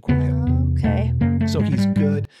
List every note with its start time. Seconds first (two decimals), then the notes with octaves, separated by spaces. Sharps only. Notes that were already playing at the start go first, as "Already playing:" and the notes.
0.08 E2 C#3 B3
0.47 E2 C3
0.84 E2 B2 A3
1.21 F#2 C#3 A#3
1.41 A3
1.59 G#2 G#3
1.72 F#3
1.78 G3
1.96 G#2 G3